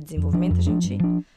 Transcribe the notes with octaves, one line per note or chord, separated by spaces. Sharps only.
F2
F3 D4
F2
F3 D4
G2
F3 D4